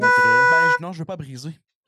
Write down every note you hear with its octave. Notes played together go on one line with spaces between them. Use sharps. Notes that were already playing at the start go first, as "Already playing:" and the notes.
B4